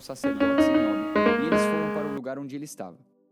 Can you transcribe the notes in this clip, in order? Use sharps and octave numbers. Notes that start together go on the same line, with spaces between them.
C#4
C#4
D#4
D#4
G#3
A#3
G#3